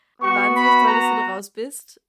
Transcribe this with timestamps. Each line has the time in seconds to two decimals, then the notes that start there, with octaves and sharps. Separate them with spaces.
0.20 B3 F#4 C#6
0.55 B5
0.88 A#5